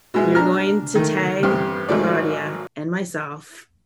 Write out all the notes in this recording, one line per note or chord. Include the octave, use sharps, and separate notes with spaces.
B2 G#3 E4
D4 A#5 F6
D#3 A3
A1 G2 C4 G4 F6
G#1 G#2 F#3 A3 D5